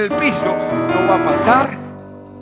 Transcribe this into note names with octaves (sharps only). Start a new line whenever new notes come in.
E2 D4
E2 D#4
B2 E4
F4
E2
E4
G2 D4
C4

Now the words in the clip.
el piso, no va a pasar